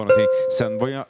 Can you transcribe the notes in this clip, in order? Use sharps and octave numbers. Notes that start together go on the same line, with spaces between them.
C5